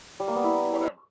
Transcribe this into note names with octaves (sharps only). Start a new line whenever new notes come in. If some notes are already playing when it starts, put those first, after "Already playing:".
G3
A#3
B3
E4